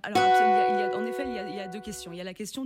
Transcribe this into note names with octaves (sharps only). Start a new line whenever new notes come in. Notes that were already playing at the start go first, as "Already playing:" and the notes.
F#4 B4